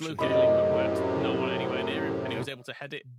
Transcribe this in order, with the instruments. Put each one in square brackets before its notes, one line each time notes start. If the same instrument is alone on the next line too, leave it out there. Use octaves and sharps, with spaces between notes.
[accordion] F#2 A2 C3 [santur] D5 D#5 B5